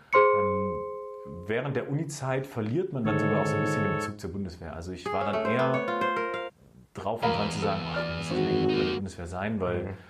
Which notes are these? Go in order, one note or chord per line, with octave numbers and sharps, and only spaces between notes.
G#4 C5 C6 C#7
G#2 D3 D#3 A4 C#5
G#4
C#4
A3
C5
B3
C#5
F4
C5
A#4
F5
E2 A#4 F5 B5
A4
D5 F6
G#1 C4 F#4
A#3 D#4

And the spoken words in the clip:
Ähm, während der Uni-Zeit verliert man dann sogar auch so ein bisschen den Bezug zur Bundeswehr. Also ich war dann eher drauf und dran zu sagen, ach, muss ich eigentlich noch bei der Bundeswehr sein, weil